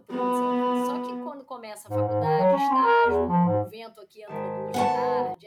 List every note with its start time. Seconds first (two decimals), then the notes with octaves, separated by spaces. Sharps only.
0.11 B3
1.88 G#2
2.04 G#2
2.21 D#3
2.38 F#3
2.53 C#4
2.69 C4
2.82 A#4
3.06 E2
3.27 F3
3.45 G#2
4.27 G#2 D#3 A5
4.74 B3 F#5 G#5 A5 C#6